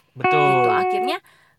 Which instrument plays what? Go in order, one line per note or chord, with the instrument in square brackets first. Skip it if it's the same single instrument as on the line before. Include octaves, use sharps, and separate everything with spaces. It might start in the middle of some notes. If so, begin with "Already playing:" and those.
[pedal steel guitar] F#4